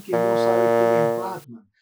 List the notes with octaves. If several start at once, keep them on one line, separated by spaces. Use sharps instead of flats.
A#2